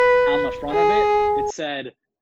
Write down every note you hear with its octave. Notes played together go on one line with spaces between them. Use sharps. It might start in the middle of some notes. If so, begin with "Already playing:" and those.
Already playing: B4
G#4